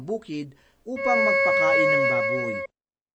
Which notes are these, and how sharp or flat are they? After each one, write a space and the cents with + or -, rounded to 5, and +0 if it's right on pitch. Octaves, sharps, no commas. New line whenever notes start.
C#5 -20